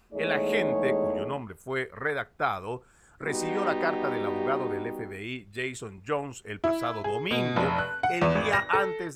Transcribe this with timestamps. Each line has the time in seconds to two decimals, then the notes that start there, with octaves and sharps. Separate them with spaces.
0.13 E2 G#3 A3 D#4 G#4 C#5
3.23 G3 B3 D#4 F#4 G4
6.64 E4
7.04 G#4
7.31 B2
7.56 F1
7.78 F#6
8.03 F#5
8.22 E2
8.35 G#1
8.53 A#6
8.73 A4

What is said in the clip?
El agente, cuyo nombre fue redactado, recibió la carta del abogado del FBI Jason Jones el pasado domingo, el día antes